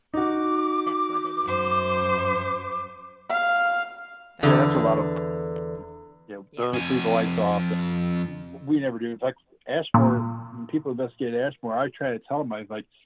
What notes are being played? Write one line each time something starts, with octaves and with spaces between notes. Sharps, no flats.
D#4 F#4 D6
F#2 C5
F5
E2 D3
F2 G#5
A#2